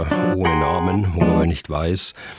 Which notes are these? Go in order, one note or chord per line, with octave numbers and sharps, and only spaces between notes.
F3 F#3 D4
G#4 F#5 G5 A#5 C6
F3 G#3 B3 D4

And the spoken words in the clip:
ohne Namen, wo man nicht weiß,